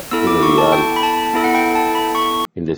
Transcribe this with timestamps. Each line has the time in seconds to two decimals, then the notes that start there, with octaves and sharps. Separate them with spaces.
0.11 B3 E4 A4 E6
0.27 D6
0.43 C#6
0.58 A5
0.72 G5
0.96 B5
1.03 A5
1.34 B3 E4 A4
1.44 F#5
1.55 G5
1.75 A5
1.95 B5
2.15 C#6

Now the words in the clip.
உதவியால் இந்த